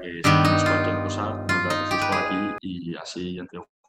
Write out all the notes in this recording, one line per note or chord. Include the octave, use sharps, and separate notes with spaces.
G2 D#3 B3 G4
D#4
F4
F4
D#4
G4
B4
G#4